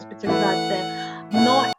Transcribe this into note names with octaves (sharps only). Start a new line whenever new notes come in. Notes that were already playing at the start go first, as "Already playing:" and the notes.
Already playing: A2
E3 A3 E4 B4 F#5
B2 A3 E4 F#5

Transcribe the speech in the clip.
специализация, но